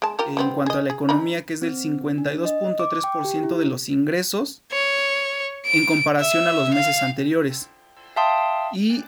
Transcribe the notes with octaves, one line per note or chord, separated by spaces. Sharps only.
G#3 A5
F4 G4 A#4
G3 B3 C4
G#4 D#5
G#4
C#4 D#4 B5
C4
D4
D#5
D6
G5
G4
E4
C#5
D7
E5
F5
E5 F5 G5 A5 C6 D#6